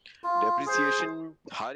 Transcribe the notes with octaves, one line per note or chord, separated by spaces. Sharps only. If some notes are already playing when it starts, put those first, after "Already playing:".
F4
G#4 C5